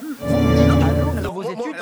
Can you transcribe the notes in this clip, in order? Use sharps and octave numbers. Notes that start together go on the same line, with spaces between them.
E2 A#2 D3 C#4 D5